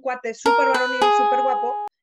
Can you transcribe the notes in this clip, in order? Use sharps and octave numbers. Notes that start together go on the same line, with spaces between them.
A#4
B4
G#4